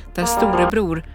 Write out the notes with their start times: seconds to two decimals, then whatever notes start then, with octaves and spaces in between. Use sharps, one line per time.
0.22 A#3
0.37 G3
0.53 F3